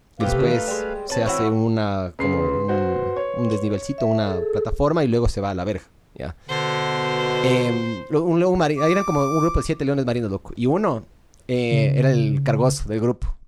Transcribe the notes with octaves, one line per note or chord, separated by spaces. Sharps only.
C3 A3 G4 B4 F5
D#4
G3 G#3
E3 C4 B4 C#5 A5
A3 E4 F#4
C#3 B4 C6 C7
F#4 C5
C#5
E5
G#4 A4
B2 D3 C5
D6
C#3